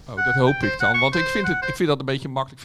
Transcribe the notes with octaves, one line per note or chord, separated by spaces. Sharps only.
F#5
G5
C5
F#5
C#6
C5
F#5
C5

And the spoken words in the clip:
Oh, dat hoop ik dan. Want ik vind, het, ik vind dat een beetje makkelijk.